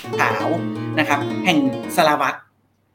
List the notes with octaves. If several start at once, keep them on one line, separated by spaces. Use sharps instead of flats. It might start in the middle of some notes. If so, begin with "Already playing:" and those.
A#2 F#4
A4
C#4 A#4
C5
A#2 D#4
A3
A#2
C#4
A#2 D#4
F4
A3 D#4
C#4
A#3
F4
F#2 D#4